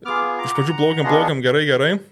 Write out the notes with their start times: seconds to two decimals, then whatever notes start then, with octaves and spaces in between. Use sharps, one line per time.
0.05 B3 F4 G#4 D6 F6
0.38 A#5 D6
0.54 F#5 A#5
1.04 B3 D4 F4 G#4 D#5 F#5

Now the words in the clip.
iš pradžių plaukiam, plaukiam gerai, gerai.